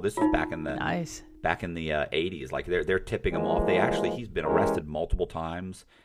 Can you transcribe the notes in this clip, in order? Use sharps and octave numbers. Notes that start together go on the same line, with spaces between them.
D#4 F4
E3 F3 G3 G#3 A#3
E3 G#3 C#4 G4 A#4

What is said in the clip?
This was back in the Nice. back in the uh, 80s. Like they're they're tipping him off. They actually he's been arrested multiple times